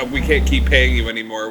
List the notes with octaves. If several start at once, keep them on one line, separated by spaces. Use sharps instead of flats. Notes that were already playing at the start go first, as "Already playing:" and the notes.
C2 E3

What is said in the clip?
We can't keep paying you anymore.